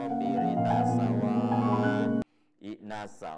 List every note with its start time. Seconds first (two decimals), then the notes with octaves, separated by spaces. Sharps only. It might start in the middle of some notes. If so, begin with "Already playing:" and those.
Already playing: C#3 F5
0.10 A#3 F#5
0.25 C#3 F5
0.37 F3 F#5
0.47 D#5
0.57 A#2 F5
0.70 G#5
0.73 B3 F#5
0.88 A#2
1.04 G#3
1.20 A#2
1.37 B3
1.52 A#2 G#5
1.62 C#6
1.67 G#3
1.72 B5
1.83 C#3 F#6
1.99 A#3